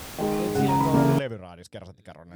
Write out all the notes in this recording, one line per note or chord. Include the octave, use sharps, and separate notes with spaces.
D#3 G#3
C#3 G#3 F#5
A#5
B5
C#3 E3 A#3